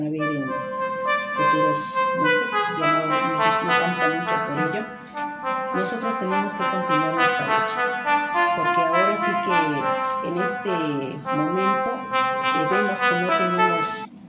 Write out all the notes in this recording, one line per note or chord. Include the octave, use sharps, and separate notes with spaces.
D5
C5
C5
D5
C5
C5
B4
G#4
E4
C4
A3
B3
B3
A3
B3
D4
C4
B3
C4
D4
C4
C4
B3
A3
B3
D4
F4
F4
E4
F4
D4
C4
B3
A3
C4
C4
C4
C4
B3
B3
E4
A4